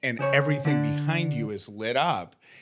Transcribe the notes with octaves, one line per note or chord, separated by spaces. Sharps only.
C#3 C5 C#5
D3 D4